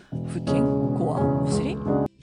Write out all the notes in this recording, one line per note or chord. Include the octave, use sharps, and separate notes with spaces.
E1
E2 C#3 G#3 C#4
E1
E2 C#3 G#3 C#4
C#2
C#3 G#3 D4 F#4